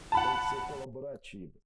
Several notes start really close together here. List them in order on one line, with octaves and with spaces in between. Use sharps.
A5 B5 F#5